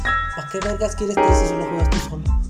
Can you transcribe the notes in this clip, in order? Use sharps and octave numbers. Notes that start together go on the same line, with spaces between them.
E6 G#6 A#6
C#4 D#4 G4 G#4 A#4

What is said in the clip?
¿para qué vergas quieres tres si solo juegas tú solo?